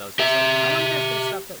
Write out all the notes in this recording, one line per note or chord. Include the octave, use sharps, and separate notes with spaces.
G4 E5